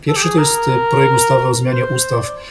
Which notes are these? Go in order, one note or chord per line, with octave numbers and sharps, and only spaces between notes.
A4
G4
G#4
A#4
C5
D5